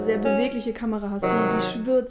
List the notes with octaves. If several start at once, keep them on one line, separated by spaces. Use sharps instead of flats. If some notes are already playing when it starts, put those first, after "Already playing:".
Already playing: G#2 F#3
C#4
C3 D#3 F#3